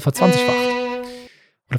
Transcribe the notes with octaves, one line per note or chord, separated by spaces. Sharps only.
B3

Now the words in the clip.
verzwanzigfacht. Oder